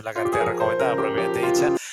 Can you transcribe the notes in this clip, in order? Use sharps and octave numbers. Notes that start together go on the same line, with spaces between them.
F4
G4
G#4
F3 A#4
C5
C#3 A#4
G4
F3 G4
F4
C#3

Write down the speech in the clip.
en la cartera recomendada propiamente dicha,